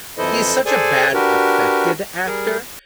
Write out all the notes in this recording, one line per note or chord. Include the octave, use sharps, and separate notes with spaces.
F2 E3 E4 A4 C5 D#5
G#4 A4 C5 D5 G#5
D4 F#4 G4 A#4 B4
G3 G#4 A#4